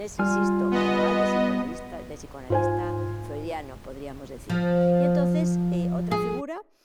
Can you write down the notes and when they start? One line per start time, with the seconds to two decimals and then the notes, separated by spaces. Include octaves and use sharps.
0.19 G3 F4 G#5 F6
0.71 B3 D#5
2.50 G#2 F4 C5 G#5
4.50 F3
6.11 G#4